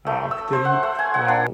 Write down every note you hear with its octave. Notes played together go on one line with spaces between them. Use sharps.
A3
E6
C5
F#5
A3
G#5
F#5
D4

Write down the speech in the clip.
které